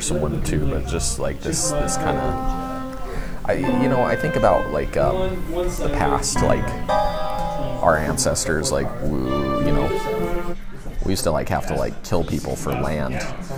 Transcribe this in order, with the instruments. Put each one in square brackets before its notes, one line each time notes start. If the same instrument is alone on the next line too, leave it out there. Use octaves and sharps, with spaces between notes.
[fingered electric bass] C2
[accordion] C4
[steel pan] B3 A5 [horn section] C5
[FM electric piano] B1 G#2 B2 F3 B5 G#6
C5 D5 D#5 G5 G#5 B5
[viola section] D5
A4
F3